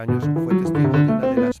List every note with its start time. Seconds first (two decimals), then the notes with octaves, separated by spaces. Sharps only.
0.08 B2
0.22 D3
0.36 E3
0.50 F#3
0.65 E3
0.75 D3
0.84 C3
0.94 D3
1.08 A3
1.23 C4
1.37 B3